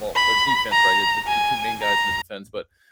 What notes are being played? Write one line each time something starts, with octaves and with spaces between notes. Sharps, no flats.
B5
A#5
G#5
A#5